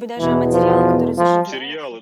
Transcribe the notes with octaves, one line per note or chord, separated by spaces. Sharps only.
E2 B2 E3
F3
F3